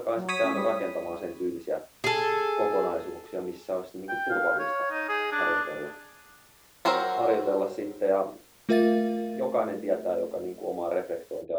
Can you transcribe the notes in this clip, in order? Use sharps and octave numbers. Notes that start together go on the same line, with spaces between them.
F#3
C#5 D#6 B6
C#4
G3
G#4 A4
G5
F5
C#5
D#4
G#4
D4
F#3 C4 F#4 A#4 C5
A3 F4 A#4 E5 F5 A6